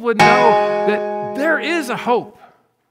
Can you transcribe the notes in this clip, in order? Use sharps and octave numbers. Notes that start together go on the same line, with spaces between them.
G#3 F#4 G#5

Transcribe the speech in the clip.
would know that there is a hope